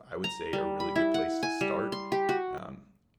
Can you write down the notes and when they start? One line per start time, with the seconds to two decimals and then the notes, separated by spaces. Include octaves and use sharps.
0.24 A#5
0.53 G3
0.80 B5
0.96 E4
1.14 F#5
1.43 G#5
1.61 G3
1.92 C6
2.12 G4
2.29 F#4